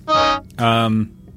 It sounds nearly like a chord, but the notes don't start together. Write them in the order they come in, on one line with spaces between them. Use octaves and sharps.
D#4 D#5 C#4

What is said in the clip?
Um,